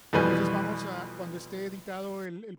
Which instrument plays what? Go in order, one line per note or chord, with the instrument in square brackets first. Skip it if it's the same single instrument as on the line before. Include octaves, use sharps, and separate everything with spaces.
[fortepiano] F2 B2 E3 G3 B4 G#5